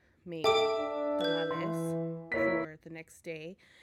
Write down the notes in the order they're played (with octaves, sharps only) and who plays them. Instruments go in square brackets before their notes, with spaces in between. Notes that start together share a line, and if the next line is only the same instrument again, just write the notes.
[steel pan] A4 [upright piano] E5 [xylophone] G5 D6 D7
[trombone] D4
[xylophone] B4 G6
[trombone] E3 [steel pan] C6
[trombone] A#3 [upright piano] E4 C#5 B6